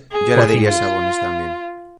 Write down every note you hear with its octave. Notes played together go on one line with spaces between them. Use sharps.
G#4
F4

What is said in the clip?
yo ahora diría. Sabonis también.